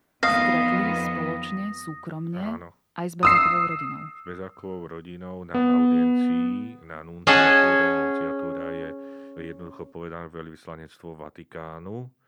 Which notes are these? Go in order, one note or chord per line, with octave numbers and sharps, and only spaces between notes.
F2 D#3 B3 F5 D#6 A#6
D#6 E6 C7
B3
C#4 G#4 D#5 F#5 A5